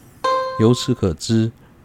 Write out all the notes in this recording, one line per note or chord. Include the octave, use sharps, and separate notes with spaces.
C5